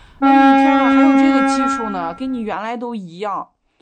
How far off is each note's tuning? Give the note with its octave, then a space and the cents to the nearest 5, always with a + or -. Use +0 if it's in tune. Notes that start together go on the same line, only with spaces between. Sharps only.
C#4 -35